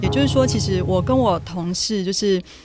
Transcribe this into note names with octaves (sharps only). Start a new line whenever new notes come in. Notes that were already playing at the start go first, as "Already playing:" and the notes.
E2 G#2 C#3